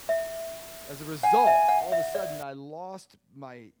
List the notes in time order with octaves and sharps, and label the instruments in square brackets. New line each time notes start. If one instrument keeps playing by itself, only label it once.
[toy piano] E5
[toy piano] F#5 [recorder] G#5
[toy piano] E5
F#5
E5
D5